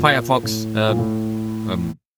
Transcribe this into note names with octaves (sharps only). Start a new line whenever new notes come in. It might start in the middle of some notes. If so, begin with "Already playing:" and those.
Already playing: A#2
A2
A#2
A2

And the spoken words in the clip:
Firefox ähm, ähm,